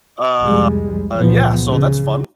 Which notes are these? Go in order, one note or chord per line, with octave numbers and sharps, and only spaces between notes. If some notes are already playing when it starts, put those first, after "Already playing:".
C2 F2 G3 G#3
C#2 A#2 E3 F3 B3
C#3